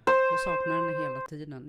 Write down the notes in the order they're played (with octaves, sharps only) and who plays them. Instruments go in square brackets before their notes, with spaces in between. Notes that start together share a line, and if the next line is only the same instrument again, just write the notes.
[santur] C5